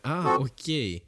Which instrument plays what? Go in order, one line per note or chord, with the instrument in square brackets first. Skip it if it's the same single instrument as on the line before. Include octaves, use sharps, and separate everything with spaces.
[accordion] F3 C4 F#4 A4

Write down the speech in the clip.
Α, οκ.